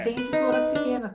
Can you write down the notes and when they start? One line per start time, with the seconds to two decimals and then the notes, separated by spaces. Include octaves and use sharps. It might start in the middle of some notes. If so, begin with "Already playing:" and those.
0.17 B4
0.33 D#4
0.52 B4
0.75 D4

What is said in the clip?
E tem editoras pequenas